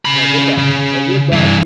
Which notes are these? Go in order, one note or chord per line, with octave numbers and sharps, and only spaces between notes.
C#3 B5
C#3
G2 E3